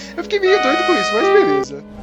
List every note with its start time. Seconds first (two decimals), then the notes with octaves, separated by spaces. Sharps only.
0.47 D#5 F#5
1.21 G4